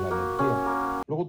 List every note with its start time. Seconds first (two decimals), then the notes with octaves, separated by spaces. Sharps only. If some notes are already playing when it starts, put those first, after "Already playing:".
Already playing: F#4
0.11 A#3
0.39 C#4
0.66 A#3